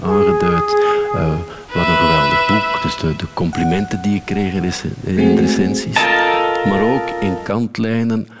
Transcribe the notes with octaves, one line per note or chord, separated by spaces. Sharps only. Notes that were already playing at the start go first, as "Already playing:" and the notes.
G#4
B4 E5
F#5
G#3 A3 C4 F#4 G#4
F4 A4 A#4 D#5 A5